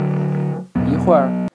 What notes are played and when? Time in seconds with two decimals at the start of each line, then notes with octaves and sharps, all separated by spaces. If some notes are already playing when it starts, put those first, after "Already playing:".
Already playing: D3 F#3
0.76 E2 B2 F#3 B3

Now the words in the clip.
一会儿，